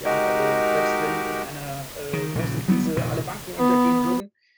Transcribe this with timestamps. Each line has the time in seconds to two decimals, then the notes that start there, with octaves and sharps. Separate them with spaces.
0.05 G#3 D#4 F#4 G4 A#4
2.13 D#3
2.35 A#1 C#3
2.68 F#3 G3 A3 B3
2.96 F1 A#1 A#2 D#3
3.57 B3